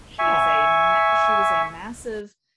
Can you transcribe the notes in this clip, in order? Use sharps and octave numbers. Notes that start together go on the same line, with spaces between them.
E5 G#5 C#6